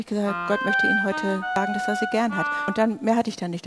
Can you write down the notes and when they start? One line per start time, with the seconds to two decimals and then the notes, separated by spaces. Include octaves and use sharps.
0.26 F3
0.51 C5
0.68 G5
1.12 D#4
1.43 F#5
2.31 D4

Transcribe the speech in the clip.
ich gesagt habe, Gott möchte Ihnen heute sagen, dass er Sie gern hat. Und dann, mehr hatte ich dann nicht.